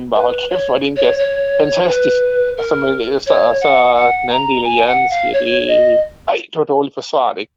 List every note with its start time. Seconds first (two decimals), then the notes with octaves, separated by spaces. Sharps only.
0.16 B4
0.50 C#5
0.96 C#5
1.19 C#5
1.88 B4
2.57 A#4
3.27 C#5
3.61 F#5
3.96 F#5
4.30 A#5
4.64 G#5
4.87 F#5
5.10 F5
5.33 C#5
5.68 D#5